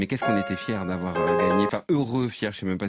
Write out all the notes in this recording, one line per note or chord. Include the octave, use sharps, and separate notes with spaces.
C#5 F5
G#4 C5
G#4 C5
C5 D#5
G#4 C5